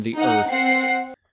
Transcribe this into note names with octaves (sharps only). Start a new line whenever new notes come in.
D#4 F#5
C4 F#5 C7